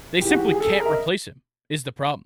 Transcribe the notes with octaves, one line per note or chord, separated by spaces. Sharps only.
G#2 E3 G#3 G4
F#4
G4
G#4
A4
G#4
A#4
E5
D#5